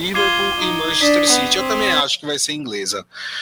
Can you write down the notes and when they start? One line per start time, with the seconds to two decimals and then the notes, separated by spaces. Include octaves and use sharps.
0.14 F4 D6 G#6 C7 D#7 G7
0.58 D#4
1.01 D4 D#6 G#6 B6
1.29 B3
1.58 C4
1.87 G#6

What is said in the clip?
Liverpool e Manchester City. Eu também acho que vai ser inglesa.